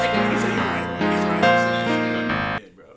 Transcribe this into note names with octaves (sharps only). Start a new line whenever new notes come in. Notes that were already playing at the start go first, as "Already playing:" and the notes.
Already playing: A#1 C5 F5
A#2 G#3
F2
F3 G#3 D#4
A#2 C5 F5
A#3 D#4
G#1